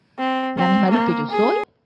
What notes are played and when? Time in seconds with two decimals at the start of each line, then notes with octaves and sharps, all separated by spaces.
0.19 C4
0.58 C4
0.90 A#3
1.31 G#4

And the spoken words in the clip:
La misma luz que yo soy